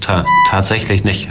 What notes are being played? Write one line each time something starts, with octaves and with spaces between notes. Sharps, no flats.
B5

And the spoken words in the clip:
Ta tatsächlich nicht.